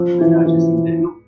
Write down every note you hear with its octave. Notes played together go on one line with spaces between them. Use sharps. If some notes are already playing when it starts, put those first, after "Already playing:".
Already playing: F3
E3
E3